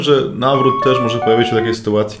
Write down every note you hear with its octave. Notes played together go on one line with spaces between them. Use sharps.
C#6
C#6
D5
D6
F#5
F4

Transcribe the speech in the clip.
że nawrót też może pojawić się w takiej sytuacji,